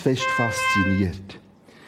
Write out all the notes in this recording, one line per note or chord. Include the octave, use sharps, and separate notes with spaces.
C5
C5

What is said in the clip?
fest fasziniert.